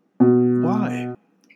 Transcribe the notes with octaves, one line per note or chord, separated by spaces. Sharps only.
B2